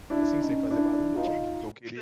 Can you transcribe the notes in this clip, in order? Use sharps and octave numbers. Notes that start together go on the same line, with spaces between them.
D4 E4
C#4 D#4
D4 E4
D#4 F4